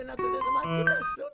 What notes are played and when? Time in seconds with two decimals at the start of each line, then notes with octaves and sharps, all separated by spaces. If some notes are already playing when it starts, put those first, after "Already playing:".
0.19 F#4
0.41 C6
0.64 E3
0.87 G6
1.02 D#6